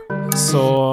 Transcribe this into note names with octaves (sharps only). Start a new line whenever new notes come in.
D3 G3
G3 C4
D#3 G3